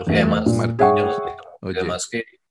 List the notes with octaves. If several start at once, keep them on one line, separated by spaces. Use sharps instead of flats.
E2 A3
A#2
G#4 C#5 E5 F#5 G5 C#6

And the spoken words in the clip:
además, Martín. además que